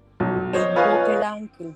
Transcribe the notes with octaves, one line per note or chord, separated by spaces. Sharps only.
B1
C5 C#5 D#5
F4 B4 C#5 D#5 F5 G#5